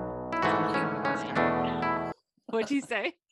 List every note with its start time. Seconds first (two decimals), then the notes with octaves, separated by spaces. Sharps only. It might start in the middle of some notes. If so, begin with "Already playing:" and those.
Already playing: B1 B2 F#3
0.33 E4
0.42 G#2 E3 A3 F#4
0.74 C#4
1.05 C#4
1.35 E2 B2 A3 D4
1.82 E4